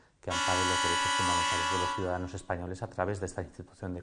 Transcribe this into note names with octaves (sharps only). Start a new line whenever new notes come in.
C#4 D4 B5